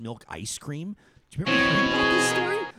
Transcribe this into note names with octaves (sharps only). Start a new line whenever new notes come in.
B2 E3 C4 C#5
G#4
A#4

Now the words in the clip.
milk ice cream. Do you remember hearing about this story?